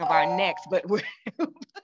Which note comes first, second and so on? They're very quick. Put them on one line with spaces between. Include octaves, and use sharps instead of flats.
G5 F#5 A5 D5 A#5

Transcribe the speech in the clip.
of our necks but we're